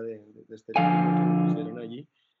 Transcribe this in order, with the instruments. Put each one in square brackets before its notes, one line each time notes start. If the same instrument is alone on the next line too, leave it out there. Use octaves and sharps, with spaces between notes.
[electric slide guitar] D3 F3 F5 G#5